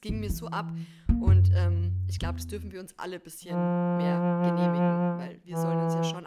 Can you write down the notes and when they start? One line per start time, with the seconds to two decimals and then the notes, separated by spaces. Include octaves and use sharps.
0.09 G1
0.29 E3
1.09 A#3
1.27 F#2
2.22 E2
3.45 F3
5.50 E3